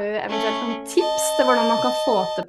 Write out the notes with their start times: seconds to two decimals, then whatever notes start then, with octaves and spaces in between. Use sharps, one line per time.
0.29 A3 C#4
0.98 D#5 A5